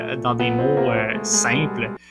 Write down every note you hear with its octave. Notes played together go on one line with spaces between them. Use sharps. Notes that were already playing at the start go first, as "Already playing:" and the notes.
Already playing: A#2 A3
A#2 B3
C4
A#3
B2 A3
G#3
G#3
B2 G3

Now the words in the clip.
dans des mots simples